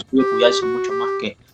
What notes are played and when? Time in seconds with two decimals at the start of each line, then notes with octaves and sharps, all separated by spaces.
0.19 G4
0.62 F#4
0.90 G4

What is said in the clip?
y cuidarse mucho más que